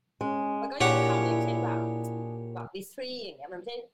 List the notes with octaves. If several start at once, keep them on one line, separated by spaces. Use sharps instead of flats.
G#3 C#4
A#2 D4 E4 G4 G#4 C#5 F#5